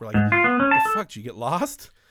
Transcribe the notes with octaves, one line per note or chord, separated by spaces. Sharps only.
G#2
F4
B3
C#4
A5
A4